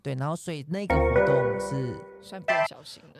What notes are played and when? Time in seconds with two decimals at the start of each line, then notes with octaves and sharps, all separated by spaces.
0.90 D2 C4 F4 A#4 C#6
1.16 G3 B4
2.48 E5 G5 A5 B5 C6 D6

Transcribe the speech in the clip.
对，然后所以那个活动是算变小型的。